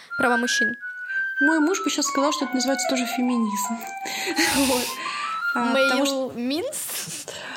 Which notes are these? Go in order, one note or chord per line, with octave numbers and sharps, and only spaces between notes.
F6
G6
G6
G#6
F#6
G6
G6
F#6
F6
E6
C#6
B5
C6
F#5
F#5
E5
F5
G5
C6
B5
F5
G5
G5
G5
G#5
A5
A#5
C6
D6
E6
F6
E6
F6